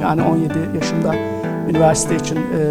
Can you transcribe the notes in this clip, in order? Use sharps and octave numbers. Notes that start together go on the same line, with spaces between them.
D3 G3 B3
G2 D4
E3 G3 B3 D4
G2 E4 A4
E3 G3 B3
E2 E4 A4
D3 B3
B3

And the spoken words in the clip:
Yani 17 yaşında üniversite için